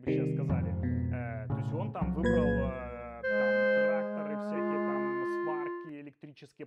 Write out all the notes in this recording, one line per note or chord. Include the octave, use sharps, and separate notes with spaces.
C3 D#3 G3
F2 G#2 F3
B2
A2 C#3
C2 F3 F#3
A#2 B4 G#6
G#3 C5
F4